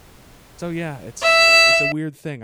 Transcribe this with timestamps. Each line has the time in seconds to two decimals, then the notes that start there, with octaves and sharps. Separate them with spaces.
1.22 E5